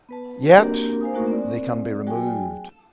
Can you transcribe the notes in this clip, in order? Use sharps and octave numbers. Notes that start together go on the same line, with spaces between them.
B3 B4 A5
A#3 C4 D4 F#4 G4 A#4
C5 F5 G#5 D#6
A3 A#3 D#4 F#4 A#4 C#6
C4 D5
F#3 F#4 G#4 G5 G#5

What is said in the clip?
yet they can be removed.